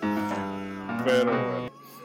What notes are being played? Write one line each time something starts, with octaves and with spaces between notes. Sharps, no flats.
G#2
G#2
G2
A#2
B2
A#2
C3
B2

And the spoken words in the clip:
Pero bueno.